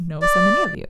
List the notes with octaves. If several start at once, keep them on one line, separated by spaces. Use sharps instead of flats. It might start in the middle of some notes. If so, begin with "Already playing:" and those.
D5